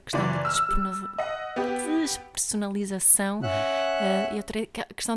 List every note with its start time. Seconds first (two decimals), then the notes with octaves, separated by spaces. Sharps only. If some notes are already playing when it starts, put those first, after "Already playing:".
0.13 F#1 E3 D5
0.45 E6 F6
0.69 G3
1.18 D#5 F#5
1.56 B3 G4
3.43 C#4 E5 F#5 F#6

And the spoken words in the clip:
questão de despersonalização uhum. uh, e outra questão